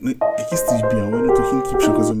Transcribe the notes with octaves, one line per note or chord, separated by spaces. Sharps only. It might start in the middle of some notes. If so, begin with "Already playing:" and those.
D#5
C5
D#5
C5
A#4
G4
G4
D#4
F4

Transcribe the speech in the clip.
no, jak jesteś biały, no to Chinki przychodzą